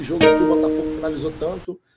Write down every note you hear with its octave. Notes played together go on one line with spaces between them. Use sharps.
D#4 A#4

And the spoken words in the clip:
jogo aqui o Botafogo finalizou tanto,